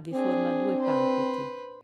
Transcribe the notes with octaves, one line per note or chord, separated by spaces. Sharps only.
C4 D4 G#4
B4 C5